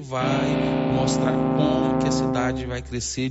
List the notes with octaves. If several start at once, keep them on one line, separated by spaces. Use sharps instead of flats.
D#2 C3 D4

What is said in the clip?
vai mostrar como que a cidade vai crescer